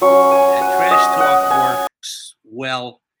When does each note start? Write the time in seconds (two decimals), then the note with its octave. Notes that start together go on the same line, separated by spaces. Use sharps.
0.01 F#3 C#4 C#6
0.31 G#5
0.61 F#5
0.91 D#5
1.20 F#5
1.50 G#5